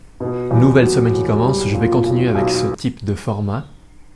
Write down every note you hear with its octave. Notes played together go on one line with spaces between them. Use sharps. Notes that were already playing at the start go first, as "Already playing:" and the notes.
B2
E2
F#3
E1
G3
A#2
B1
B1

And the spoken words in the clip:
Nouvelle semaine qui commence, je vais continuer avec ce type de format.